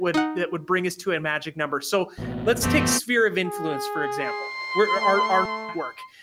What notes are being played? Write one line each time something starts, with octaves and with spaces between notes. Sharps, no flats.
D#4 F#5
A1 B2
F#2 E3 A3 B3 C4 G4
G#4
C6
A3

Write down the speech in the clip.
would that would bring us to a magic number. So let's take sphere of influence for example. Our our network.